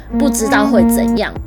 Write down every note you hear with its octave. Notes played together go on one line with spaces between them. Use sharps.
A#3
C#4
A#3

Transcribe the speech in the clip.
不知道会怎样。